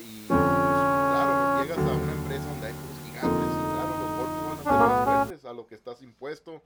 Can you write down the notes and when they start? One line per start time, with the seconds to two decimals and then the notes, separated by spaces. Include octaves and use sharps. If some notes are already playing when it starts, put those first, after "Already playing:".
0.30 F1 F2 D3 F3 C#4
1.76 D#2 D3 F#3
3.22 F1 F2 D3 F3 A#3 D#4
4.65 D4
4.69 B1 A2 F#3 C#4
4.79 A#3
4.87 B3
5.06 C#4